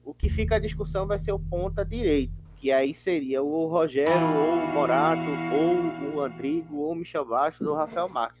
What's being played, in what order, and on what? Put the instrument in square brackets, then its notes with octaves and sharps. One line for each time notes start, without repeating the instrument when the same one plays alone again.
[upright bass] F1 D#2
[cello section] E2 F#4 F5 [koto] E3 G3 [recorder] E4